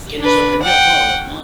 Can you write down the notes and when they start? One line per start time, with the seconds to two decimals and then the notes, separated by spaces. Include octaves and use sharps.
0.19 D4 B4
0.62 F#5 G5